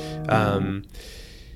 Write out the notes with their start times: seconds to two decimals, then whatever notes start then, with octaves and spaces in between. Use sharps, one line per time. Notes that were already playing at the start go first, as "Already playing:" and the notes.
Already playing: D#2 D#3 A#3 D#4 F#4
0.30 C#2 C3 F#3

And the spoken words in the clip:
Um,